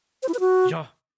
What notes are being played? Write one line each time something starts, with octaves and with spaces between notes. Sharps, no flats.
C5
E4
B4
F#4